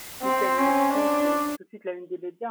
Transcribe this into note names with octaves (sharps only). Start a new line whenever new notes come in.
C4
C#4
D4